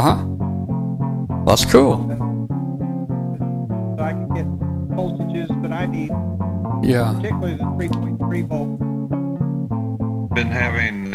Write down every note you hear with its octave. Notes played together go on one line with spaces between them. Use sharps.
F#2 C#3 F#3 A#3
F#2 C#3 F#3 A#3
C3 F3 A3 C4
C3 F3 A3 C4
F2 C3 F3 A3
F2 C3 F3 A3
A#2 A3 C#4
A#2 A3 C#4
C#3 F3 C4
C#3 F3 C4
C3 F3 A#3
C3 F3 A#3
A2 F#3 A3
A2 F#3 A3
F2 C#3 F3
F2 C#3 F3
C#3 F3 A3
C#3 F3 A3
C#3 A3 C4
C#3 A3 C4
F#2 F3 A3
F#2 F3 A3
A2 F#3 C4
A2 F#3 C4
F2 C#3 F#3 A#3
F2 C#3 F#3 A#3
A2 F3 A#3 C#4
A2 F3 A#3 C#4
C#3 A3 C#4
C#3 A3 C#4
C#3 F3 A#3 C#4
C#3 F3 A#3 C#4
A2 A3 C4
A2 A3 C4
F2 D#3 A#3
F2 D#3 A#3